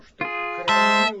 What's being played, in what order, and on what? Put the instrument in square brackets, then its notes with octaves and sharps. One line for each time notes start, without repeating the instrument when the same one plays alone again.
[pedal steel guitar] F4 G#4
[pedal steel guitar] G#3 [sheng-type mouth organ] C5 C6 [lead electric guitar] E5 [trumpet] A5